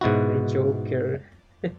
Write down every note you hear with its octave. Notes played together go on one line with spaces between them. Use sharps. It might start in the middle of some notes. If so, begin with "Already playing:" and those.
G#2 B2 E4 F#4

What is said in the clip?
el Joker